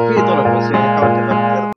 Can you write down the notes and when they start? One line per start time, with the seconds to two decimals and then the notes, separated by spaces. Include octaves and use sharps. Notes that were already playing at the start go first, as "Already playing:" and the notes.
Already playing: A#2 A#4
0.17 G#3
0.45 A#2
0.74 G#3
1.02 A#2
1.31 G#3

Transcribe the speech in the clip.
في طرق بس يعني حاولت أفكر